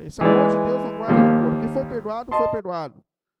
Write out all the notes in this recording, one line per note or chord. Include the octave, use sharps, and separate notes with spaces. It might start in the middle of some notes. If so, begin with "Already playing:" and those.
E3 G#3 D#4 D5
D#2 F3 G3 A#3
D#5 A5 C6